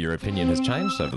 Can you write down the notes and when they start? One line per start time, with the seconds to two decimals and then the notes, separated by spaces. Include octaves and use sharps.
0.19 C4
0.56 E6